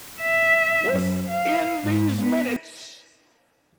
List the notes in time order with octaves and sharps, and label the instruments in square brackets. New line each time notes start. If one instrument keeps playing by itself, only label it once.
[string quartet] E5
F#2
F5
G#2
B3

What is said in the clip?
within these minutes